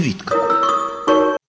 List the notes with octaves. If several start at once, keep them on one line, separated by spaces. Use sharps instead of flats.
E4 A#4 C#5 D#6
E6
C#6
D#6
D#4 F#4 A#4 C#5 C#6